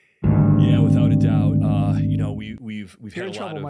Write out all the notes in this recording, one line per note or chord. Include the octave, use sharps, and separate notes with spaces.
G#1 D2 G2